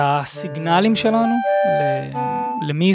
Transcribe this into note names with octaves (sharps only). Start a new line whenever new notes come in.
D3
G5
D5
B3 A5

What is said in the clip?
הסיגנלים שלנו, למי